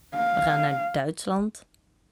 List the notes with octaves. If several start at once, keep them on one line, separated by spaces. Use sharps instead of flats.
F5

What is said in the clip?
We gaan naar Duitsland.